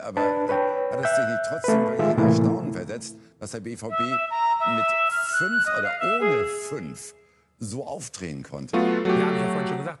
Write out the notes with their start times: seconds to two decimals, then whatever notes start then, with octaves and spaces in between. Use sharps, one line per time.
0.17 D4 B4 A5
0.49 B4 C#5 G5
1.03 E5 F#6 G6
1.64 A3 B4
1.99 D#3 G#3 F4 E5
2.18 A2 C3 E3 A3 A#3 E4
3.89 E5
4.09 E5
4.30 A#5
4.59 E5
5.10 F6
5.32 F#6
5.65 D#5
5.83 F5
5.99 E5
6.20 G#4
8.73 F#3 A3 B3 F4 F#4
9.05 F#3 A3 F#4 G4